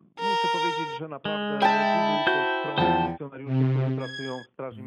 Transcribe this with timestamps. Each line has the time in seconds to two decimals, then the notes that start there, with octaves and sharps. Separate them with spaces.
0.18 A#4
1.25 G#3
1.62 E4 E5 G5 A5
2.27 F#4 C5 G6
2.78 E2 F3 C5 G5 A5
3.45 C3
3.98 G#6